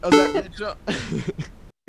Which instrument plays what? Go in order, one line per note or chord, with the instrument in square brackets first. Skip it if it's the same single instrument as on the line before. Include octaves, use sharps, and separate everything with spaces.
[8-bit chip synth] D4 A4